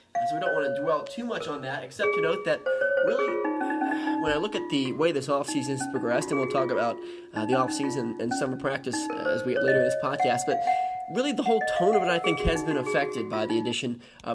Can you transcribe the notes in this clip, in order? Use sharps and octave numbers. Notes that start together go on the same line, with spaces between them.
F5
C#5
A#4
G#4
G#4
C5
C#5
C5
A#4
G#4
F4
D#4
C#4
D#4
C#4
D#4
D#4
F4
F#4
D#4
C#4
D#4
F4
F#4
G#4
F#4
F4
F4
D#4
C#4
D#4
F4
C#4
D#4
A#4
C5
C#5
D#5
F#5
F5
F#5
F#5
D#5
F5
F#5
A#4
G#4
F#4
D#4
F#4
G#4
F#4
F#4
F4
D#4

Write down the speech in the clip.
Uh, so we don't want to dwell too much on that, except to note that really, when I look at the way this offseason has progressed, and we'll talk about uh, the offseason and summer practice as we get later in this podcast, but really the whole tone of it, I think, has been affected by the addition, uh,